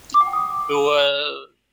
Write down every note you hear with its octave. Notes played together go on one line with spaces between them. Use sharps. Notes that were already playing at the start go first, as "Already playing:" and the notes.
D6
F#5
G5
D#6